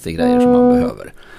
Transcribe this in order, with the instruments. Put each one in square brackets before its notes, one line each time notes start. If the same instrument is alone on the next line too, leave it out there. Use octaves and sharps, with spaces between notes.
[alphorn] B3